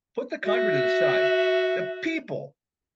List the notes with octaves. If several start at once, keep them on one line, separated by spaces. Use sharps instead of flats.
F#4 E5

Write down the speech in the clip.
Put the country to the side. The people,